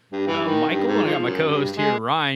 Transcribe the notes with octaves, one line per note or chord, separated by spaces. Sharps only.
G2
E3
D#3
G2
G#2
F3
F#2
G2
G#3